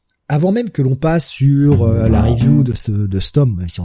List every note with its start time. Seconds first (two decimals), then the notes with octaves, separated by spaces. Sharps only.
1.72 F#1
2.06 D1
2.40 A#2